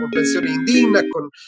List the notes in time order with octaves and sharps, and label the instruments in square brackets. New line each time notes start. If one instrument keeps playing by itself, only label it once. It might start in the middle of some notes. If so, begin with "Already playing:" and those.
Already playing: [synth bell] A#3
C#4 G#4
C4
D#4 G4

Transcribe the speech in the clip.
con pensiones indignas, con